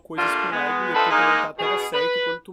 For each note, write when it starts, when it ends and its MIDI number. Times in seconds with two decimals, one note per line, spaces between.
0.17 0.47 46
0.17 0.47 50
0.17 0.47 55
0.17 0.47 57
0.17 0.47 62
0.17 0.47 65
0.51 0.93 56
0.51 0.93 59
0.93 1.06 60
0.93 1.06 62
0.93 1.06 63
0.93 1.06 65
0.93 1.06 69
0.93 1.06 71
1.10 1.41 56
1.10 1.41 58
1.10 1.41 63
1.58 1.85 47
1.58 1.85 68
1.94 2.33 71